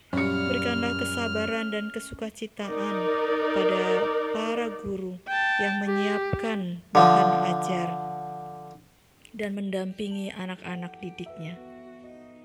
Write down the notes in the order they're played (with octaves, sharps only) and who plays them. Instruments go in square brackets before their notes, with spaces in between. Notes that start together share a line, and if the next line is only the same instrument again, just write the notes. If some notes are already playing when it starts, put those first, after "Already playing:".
[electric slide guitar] F#2 [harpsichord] A#2 G3 [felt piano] C#4 C#7 [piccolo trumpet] F6
[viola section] D#4 A#4 D5
[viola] G5 A5
G4
[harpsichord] D3 F3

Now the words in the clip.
Berikanlah kesabaran dan kesukacitaan pada para guru yang menyiapkan bahan ajar dan mendampingi anak-anak didiknya.